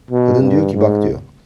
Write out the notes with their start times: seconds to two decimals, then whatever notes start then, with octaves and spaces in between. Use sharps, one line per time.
0.11 B2
0.41 G2
0.73 G#2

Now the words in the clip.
Kadın diyor ki bak diyor.